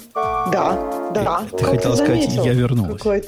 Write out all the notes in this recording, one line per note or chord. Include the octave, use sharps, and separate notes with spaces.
A3 F#5 C#6 D6
A3 C#4 D#4 F4
F#2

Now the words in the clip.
Да, да. Ты, ты хотела сказать, я вернулась.